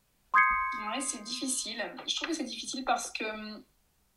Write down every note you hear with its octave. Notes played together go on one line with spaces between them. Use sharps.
C6 D#6 G6 G#6 C7 C#7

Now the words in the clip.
Ouais, c'est difficile. Je trouve que c'est difficile parce que